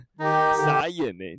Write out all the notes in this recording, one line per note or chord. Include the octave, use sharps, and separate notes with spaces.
D#3 D#4 G4
D3 G4